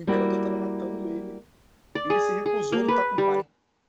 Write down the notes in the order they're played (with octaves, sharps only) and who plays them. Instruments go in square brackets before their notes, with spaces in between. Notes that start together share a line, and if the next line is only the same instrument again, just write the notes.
[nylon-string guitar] G3 A#3 E4 F#4
[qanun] D5
G#4
G#4
A#3
B4
G3